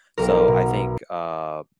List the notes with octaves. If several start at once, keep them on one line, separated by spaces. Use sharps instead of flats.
B1 A#4
B2